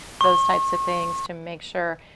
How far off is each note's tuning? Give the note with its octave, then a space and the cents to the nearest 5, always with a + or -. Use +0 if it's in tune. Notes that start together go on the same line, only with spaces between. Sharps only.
C#6 -40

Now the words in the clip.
those types of things to make sure